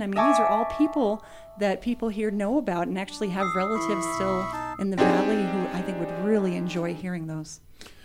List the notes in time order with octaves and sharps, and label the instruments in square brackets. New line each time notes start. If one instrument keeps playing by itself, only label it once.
[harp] D#5 E5 G#5 A5 C#6 D6
[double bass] D4
[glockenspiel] D#6 E6 C7
[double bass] E3 E4 [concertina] E5 B5 C#6
[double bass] B1
[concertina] D#4 A5
[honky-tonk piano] C4 D4 D#4 G4 G#4